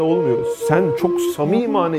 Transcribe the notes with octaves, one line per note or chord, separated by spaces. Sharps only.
A#4
A#4
F4
G3
C#4